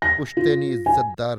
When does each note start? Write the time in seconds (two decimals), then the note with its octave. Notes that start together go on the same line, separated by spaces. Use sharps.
0.02 A#6
0.37 F4
0.86 G#5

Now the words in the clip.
पुश्तैनी इज्जतदार